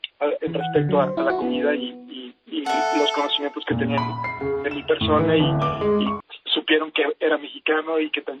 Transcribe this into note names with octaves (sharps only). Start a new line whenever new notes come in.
E3
F#5
D3
F#3
C5
E4
F#4
B3
B3
A4 E5 F#5
A#2
B5
C7
C#3
E7
A2
E3
D1
D6
G#3
C#6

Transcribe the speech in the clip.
en respecto a, la comida y, los conocimientos que tenían de mi persona y, supieron que era mexicano y que